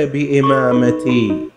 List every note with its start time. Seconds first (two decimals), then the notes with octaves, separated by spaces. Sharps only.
0.43 A4 C#6
0.71 D#4 B4
1.09 F#4
1.30 D#4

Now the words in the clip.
بإمامتي